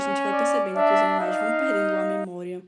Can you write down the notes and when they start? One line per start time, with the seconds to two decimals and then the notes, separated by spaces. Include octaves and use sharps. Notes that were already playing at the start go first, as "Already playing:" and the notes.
Already playing: C#4
0.32 D5
0.76 D4 E5
1.19 D#4 F5